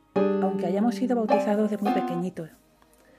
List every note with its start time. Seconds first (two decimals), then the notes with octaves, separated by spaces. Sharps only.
0.16 G3 D4 G#4
1.29 C4 D5 G#5
1.85 B3 C4 F4